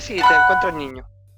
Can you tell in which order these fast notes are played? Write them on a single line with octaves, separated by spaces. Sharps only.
F#5 A5 B5 F#6